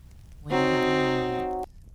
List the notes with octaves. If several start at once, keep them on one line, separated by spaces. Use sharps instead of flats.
F#3 C4 D#4 E6